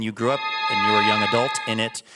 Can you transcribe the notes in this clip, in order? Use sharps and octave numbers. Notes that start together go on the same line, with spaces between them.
A5 D#6 G#6 C7